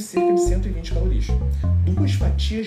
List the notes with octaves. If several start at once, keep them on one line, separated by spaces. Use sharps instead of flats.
F4
G1
G#1
B1
C#2
F2
G2
C#2